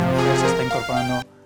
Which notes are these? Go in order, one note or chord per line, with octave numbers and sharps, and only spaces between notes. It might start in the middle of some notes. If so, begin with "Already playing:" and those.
Already playing: C3 F3
G#4
A#4
F5
G5